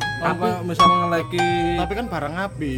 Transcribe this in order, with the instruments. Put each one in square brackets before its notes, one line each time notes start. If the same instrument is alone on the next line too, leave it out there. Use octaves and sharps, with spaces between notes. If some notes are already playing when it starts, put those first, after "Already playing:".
[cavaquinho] G#5
C#6
G5